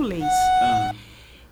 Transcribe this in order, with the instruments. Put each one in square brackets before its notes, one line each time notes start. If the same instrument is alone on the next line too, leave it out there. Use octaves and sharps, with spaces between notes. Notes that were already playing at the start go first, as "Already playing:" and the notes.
[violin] F#5